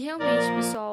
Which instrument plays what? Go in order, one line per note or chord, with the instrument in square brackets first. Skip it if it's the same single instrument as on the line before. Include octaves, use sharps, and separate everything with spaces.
[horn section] A#2 F3 A#3 A#4 D5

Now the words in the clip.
realmente, pessoal,